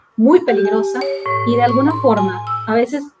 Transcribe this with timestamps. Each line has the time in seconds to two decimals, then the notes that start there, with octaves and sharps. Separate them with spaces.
0.48 G4
0.65 G#5
1.01 C#5
1.26 A2
1.69 C#6
1.90 C6
2.17 G#5
2.47 E6